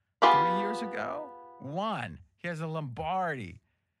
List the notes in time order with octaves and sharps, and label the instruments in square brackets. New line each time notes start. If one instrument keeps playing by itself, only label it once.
[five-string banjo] B3 F4 G4 G#4 B5